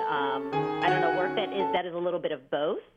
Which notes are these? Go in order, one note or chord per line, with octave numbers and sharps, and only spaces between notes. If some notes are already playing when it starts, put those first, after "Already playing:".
Already playing: A4 A5
C#4
D#3 G#4 G#5
G#5
D#3 F#4 F#5
C#4
C#4 A4 A5